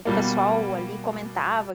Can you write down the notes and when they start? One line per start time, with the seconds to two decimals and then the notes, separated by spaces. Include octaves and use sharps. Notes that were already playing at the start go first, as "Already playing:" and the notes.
0.05 B2 G3 A#3